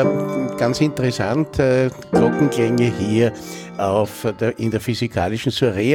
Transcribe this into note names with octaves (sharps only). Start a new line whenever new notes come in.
D3 G3 D4
F3 A#3 D#4 G4